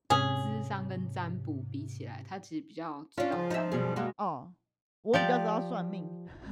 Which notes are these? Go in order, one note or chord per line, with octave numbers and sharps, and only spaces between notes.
G#2 C3 C#4 G#4
C#4 D4 F4
C#3 F3
D#4 E5
F#2 B2 G3 G#4
G#3 A#3 F#4
F3 G4 D5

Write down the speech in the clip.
智商跟占卜比起来，他其实比较知道占卜哦。我比较知道算命，